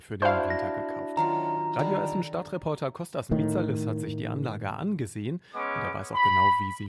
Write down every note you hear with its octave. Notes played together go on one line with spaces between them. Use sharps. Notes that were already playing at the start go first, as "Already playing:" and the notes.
D4 E4 F#4 C5 F5
A#6
D#3 F#3 F4 A#5
D3 D#3 G3
A2 D#3
G#3 B3 C#4 D6
B5